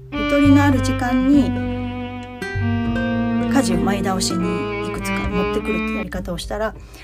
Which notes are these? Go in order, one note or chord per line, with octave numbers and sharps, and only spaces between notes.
D4
C4
C4
B3
A#3
G#3
G3
G#3
A3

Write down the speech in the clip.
ゆとりのある時間に家事を前倒しにいくつか持ってくるってやり方をしたら